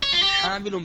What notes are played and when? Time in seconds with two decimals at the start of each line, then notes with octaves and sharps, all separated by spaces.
0.03 C#5
0.13 F4
0.22 G4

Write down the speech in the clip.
حامل